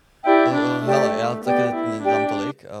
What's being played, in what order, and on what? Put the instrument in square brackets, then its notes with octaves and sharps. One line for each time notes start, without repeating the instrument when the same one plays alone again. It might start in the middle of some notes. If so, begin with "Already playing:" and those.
[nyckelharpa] E4 [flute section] G4 D5 G5
[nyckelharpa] D4
[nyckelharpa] A3 [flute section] G4 D5 G5
[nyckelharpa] B3 [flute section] G4 D5 G5
[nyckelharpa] E4
[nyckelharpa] D4 [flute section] G4 D5 G5